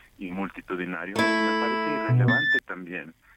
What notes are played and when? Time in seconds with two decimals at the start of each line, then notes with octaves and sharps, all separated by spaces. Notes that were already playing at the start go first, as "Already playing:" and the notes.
1.16 A3 E4
2.08 B2
2.28 A6